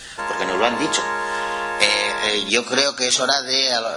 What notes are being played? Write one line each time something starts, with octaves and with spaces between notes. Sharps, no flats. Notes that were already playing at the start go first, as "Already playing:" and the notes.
G#3 F4 A#4 C#5 A5